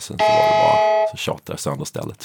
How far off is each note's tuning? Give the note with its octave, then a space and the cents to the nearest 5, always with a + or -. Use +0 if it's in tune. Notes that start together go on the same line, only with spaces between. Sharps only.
G#4 +30 E5 -25